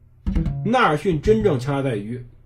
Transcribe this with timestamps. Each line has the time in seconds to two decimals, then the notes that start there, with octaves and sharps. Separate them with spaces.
0.26 F#3
0.35 E3
0.46 C#3
1.12 C#3
1.25 B2
1.40 A#2